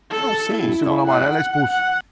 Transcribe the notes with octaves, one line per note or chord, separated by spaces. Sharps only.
A4
E4
F#5
F#5